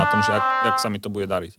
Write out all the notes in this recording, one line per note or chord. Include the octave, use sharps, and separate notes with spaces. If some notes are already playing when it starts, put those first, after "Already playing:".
Already playing: D4
C4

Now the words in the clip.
na tom, že jak, jak sa mi to bude dariť.